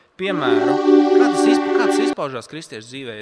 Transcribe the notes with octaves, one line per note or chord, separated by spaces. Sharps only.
D4 F#4 G4